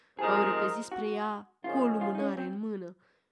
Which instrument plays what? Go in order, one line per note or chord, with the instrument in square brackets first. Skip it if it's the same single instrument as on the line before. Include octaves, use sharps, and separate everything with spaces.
[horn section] C3 F3 G#3 D#4 A#4 [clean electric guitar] G#4
[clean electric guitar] F#4
[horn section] F#2 C#3 F3 G#3 C#4 [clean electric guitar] F4
[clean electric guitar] F4
D#4
C#4
C4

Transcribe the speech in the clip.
M-am repezit spre ea cu o lumânare în mână.